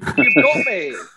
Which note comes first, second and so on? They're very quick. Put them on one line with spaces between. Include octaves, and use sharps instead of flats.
E7 C#7 D#7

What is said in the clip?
You've got me.